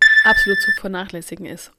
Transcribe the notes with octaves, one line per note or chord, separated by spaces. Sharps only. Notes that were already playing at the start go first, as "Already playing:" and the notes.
A6